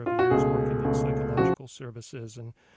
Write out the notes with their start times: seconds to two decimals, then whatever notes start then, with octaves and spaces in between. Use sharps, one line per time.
0.06 F4
0.19 F#4
0.30 C#2 B2 A3 G#4
0.84 C#2 B2 A3
1.37 C#3 F3 F#4